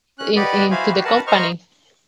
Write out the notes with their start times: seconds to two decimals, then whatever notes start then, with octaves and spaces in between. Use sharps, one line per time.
0.19 C#4 F#6
0.36 G4 B4 D5 D#5 F#5 B5
0.71 E4 F#4 C5 F5 G#5 B5
0.92 F#4 G4
1.05 A#4 B4 F#5 A5
1.27 C5 D#5 A#5 C#6 F6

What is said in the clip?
in, into the company.